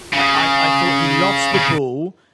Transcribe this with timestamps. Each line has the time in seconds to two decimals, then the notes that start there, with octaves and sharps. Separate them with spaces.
0.13 C#3
1.54 C#3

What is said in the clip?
Really? I, I, I thought he lost the ball